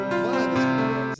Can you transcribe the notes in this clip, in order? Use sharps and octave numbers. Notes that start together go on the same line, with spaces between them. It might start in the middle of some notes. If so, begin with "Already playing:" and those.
Already playing: C3 G3 C4
F4
C4
C3
A3